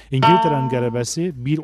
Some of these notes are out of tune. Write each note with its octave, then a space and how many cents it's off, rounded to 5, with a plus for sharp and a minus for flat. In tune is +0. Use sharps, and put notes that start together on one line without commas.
A3 +45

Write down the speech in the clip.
İngiltərənin qələbəsi